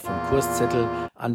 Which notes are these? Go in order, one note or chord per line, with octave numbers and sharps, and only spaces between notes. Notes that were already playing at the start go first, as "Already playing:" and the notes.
E2 A#2 F4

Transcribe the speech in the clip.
vom Kurszettel an